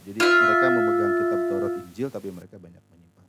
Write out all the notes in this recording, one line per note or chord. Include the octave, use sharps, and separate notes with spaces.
F4 E5